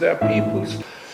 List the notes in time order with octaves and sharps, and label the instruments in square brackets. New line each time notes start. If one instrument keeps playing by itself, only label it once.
[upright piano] A1 G#2 E3 E5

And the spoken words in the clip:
There are people's